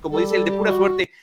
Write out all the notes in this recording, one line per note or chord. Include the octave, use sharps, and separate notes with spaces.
G3 A4
A4
G4
G4
F#4